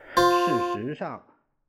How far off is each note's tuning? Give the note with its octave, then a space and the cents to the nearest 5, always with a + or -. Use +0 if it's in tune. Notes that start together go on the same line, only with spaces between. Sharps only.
F4 +15 C5 +0